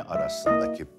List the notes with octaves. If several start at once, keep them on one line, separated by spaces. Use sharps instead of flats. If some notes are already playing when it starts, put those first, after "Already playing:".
E5
A#3 E4 D#5